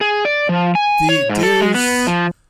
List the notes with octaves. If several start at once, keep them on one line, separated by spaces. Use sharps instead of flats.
G#4
D5
F3
G#5
C#5
G#2
A4
G#3
B3
F3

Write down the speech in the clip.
the there's